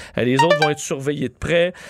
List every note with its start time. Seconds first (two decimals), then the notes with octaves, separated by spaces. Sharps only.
0.39 A#5
0.50 D5
0.62 G5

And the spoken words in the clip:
Euh, les autres vont être surveillés de près.